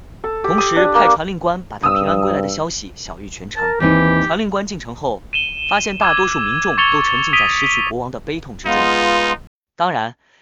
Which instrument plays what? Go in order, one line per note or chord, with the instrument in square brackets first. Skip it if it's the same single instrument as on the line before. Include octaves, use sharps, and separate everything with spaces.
[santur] A4
G4
D#6
D4
A#3
[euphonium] G2 [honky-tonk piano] D#6 E6
[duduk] A#4 [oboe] A5
[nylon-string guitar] D#2 C4 D#4 [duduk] E3 [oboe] G4
[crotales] D#7 E7 G7
D6 E6 G#6
C#6 G#6 A6 C#7 F7 G7
D#6 B6 D7 D#7 F7 G7
[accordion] G#3 B3 F4 [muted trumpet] D#4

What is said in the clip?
同时派传令官把他平安归来的消息晓谕全城。传令官进城后，发现大多数民众都沉浸在失去国王的悲痛之中。当然，